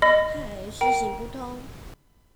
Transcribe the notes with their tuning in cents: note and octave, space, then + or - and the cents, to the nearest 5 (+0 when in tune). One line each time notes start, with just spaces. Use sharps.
D#5 -5 B5 +30
A#4 +0 G5 -20 A#5 +40